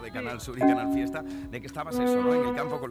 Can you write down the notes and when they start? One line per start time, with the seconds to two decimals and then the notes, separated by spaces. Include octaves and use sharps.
0.61 C#4 F#4 D#5
1.90 B3